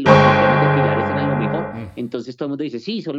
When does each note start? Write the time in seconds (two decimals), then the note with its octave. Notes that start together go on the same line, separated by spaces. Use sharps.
0.06 G1 G#3 C5 G5 C#6